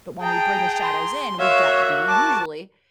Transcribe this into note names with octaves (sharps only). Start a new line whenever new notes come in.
G#4 G5 A5 A#5
C6
A#3 F#4 C#5 E5 F5
A5 D6